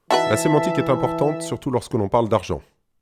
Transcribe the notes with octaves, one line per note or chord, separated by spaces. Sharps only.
E3 D#4 F#4 B4 E5 A5